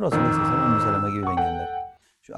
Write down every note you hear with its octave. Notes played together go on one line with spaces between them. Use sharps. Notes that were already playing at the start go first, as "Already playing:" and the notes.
A1 F2 D#3 E6
F#5 C#6
A4 F#5 G5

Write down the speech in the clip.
rasululloh sallallohu alayhi vasallam ummu salamaga uylanganlar. Shu